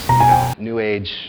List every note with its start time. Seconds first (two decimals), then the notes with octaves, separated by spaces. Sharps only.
0.09 B2 A#5
0.20 G#5
0.32 G5